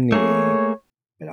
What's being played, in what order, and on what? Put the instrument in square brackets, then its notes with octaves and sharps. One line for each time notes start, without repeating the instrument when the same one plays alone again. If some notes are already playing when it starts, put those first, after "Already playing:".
[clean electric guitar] A3 A#3 G#4 [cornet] C#5